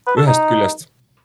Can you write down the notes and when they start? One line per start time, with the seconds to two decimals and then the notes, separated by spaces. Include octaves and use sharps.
0.07 B4
0.17 A4
0.27 D#4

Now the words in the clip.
ühest küljest